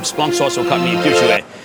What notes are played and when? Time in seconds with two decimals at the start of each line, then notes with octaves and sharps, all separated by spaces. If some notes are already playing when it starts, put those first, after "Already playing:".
0.10 F4
0.53 F3 F4 E6
0.86 A4 C5 D#5 F5 D#6 F6